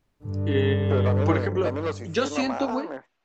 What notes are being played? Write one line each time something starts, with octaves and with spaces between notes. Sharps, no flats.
G2 D3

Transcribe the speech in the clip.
eh, por ejemplo, yo siento, güey,